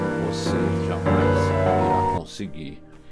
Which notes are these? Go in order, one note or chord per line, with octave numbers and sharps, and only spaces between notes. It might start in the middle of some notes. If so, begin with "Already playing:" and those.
Already playing: G2 E3 G3 A#3
F#2 E3 A#3
F#2 D3 G3 A#3 C#5
B4
C#5
E5
G2 F#3 A#3 F#5
A#5
A#5